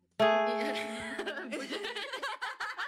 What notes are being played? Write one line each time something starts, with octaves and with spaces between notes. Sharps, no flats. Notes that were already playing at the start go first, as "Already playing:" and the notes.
A3 G#4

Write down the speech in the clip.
你不是